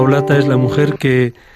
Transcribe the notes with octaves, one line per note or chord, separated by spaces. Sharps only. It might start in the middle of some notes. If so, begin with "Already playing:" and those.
Already playing: D3 G4
D3
G3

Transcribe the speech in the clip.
oblata es la mujer que